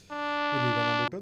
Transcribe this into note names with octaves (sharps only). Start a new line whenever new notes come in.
D4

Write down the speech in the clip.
i ligaen der borte,